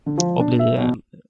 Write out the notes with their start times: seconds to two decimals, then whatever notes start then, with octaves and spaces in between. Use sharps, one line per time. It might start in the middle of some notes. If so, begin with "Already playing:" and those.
0.06 D3
0.18 F3
0.40 D4
0.59 E5
0.78 B2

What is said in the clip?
att bli eh,